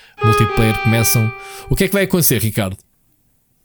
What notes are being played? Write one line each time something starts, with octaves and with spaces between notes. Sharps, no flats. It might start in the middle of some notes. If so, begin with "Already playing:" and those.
G#4
G4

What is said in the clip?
multiplayer começam. O que é que vai acontecer, Ricardo?